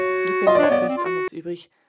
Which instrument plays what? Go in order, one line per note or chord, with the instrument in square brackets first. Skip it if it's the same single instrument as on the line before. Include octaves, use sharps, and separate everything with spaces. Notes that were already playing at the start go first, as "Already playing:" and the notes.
Already playing: [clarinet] F#4 [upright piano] C#5
[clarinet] F4 [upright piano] D#5
[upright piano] D5
[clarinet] D4 [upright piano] C#5
[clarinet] B3 [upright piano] D5
[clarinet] B3
C4
F4
F#4